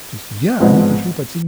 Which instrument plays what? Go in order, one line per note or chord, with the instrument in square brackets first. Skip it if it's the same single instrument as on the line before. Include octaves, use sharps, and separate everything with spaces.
[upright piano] G#1 G#2 F3 G#3 B3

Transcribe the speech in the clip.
То есть я, они пришли под сень